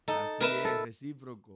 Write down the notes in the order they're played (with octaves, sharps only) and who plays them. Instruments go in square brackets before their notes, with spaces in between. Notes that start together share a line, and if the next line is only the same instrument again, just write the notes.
[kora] D#4 [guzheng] A4
[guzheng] A#4 B4 E5
[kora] A4